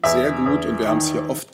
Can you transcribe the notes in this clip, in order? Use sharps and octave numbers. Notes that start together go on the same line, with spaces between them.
E2 E5
E2
D#3